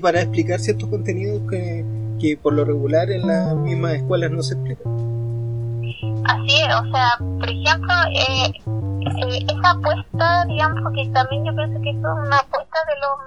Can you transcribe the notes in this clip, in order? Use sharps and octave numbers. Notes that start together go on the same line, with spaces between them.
A2
A#2
G3
F#3
D#3
D3
C3
A#2
A2
F#2
F#2
G2
A2
G2
A2
G2
F#2
A2
G2
A2
A2